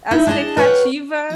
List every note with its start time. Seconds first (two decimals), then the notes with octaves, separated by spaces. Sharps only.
0.11 D#4 E4
0.27 D4 G#4 D#5 G#5 A5
0.57 A#4 B4 C#5 D#5 F#5 G5